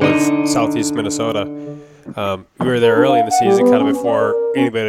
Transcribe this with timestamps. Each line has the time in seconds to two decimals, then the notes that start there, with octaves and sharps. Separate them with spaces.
0.01 D3 D#4
2.81 A#4
2.96 D4
3.08 F5
3.30 F#5
3.44 G3
3.59 B3
3.79 C#4
4.05 D5
4.20 A#4
4.55 C#4